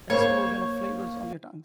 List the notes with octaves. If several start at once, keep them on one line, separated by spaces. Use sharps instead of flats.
A#3 C5 C#5